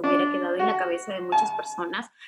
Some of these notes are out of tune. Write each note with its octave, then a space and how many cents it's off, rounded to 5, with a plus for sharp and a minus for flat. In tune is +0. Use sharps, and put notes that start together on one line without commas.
D4 -15
F#4 +10
A5 -45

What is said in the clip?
hubiera quedado en la cabeza de muchas personas.